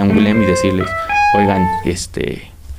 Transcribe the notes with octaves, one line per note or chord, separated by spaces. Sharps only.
A3
C5
E5
G#5
A4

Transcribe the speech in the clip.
Angulem y decirles, oigan, este,